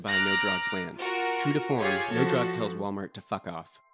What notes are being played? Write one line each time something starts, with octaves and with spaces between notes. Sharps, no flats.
A#5 D6 F6 F#6 A#6
F4 F#4 A#4
F4 G4 G#4 C#5
F3 F#4 A4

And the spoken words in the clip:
buy Nodrog's land. True to form, Nodrog tells Walmart to fuck off.